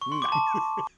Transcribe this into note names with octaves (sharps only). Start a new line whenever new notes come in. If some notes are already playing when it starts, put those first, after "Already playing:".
C#6
C6
D6
A5